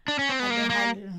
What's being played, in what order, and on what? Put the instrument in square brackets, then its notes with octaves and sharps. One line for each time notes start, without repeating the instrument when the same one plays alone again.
[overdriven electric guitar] D4
C#4
C4
B3
A#3
A#3